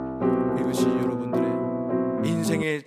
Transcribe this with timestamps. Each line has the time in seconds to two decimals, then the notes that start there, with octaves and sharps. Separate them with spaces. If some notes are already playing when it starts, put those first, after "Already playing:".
Already playing: C2
0.20 B2 F#3 C4 G4
0.48 C2
0.77 B2 F#3 C4 G4
1.04 B2
1.32 F#3 C4 E4
1.61 B2
1.89 F#3 C4 E4
2.18 A2
2.46 G3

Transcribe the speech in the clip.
이것이 여러분들의 인생의